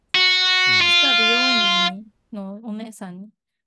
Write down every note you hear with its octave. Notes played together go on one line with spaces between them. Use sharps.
F#4
F4